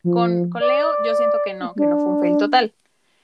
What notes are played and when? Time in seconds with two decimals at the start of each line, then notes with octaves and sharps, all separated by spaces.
0.04 F3
0.61 D5
1.78 D4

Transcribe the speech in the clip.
Con, con Leo yo siento que no, que no fue un fail total.